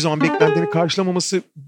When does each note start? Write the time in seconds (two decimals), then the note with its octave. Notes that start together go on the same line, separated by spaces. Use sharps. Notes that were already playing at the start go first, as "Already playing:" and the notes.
0.20 C#4
0.27 D4
0.34 G4
0.40 A4
0.47 G#4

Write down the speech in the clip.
zaman beklentilerini karşılamaması